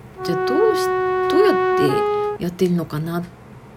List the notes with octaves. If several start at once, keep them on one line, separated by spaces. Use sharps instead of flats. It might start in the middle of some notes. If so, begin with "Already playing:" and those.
F#4
G#4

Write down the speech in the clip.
じゃどうしどうやってやってるのかなっ